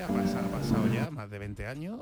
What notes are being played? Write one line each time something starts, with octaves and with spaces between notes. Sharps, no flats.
G2 A#3
F#3
G#3
C#3
A#2
A2 G3
B2